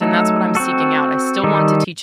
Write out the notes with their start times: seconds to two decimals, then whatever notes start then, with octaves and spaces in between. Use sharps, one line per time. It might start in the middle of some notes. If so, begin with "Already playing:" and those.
Already playing: F#3 A3 D#4 A4
0.55 C4 F#4 A4
1.44 D#3 G3 D#4 A4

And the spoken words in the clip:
and that's what I'm seeking out. I still want to teach